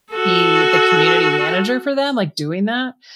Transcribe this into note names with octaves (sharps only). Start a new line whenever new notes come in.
F#4 A4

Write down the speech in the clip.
be the community manager for them, like doing that.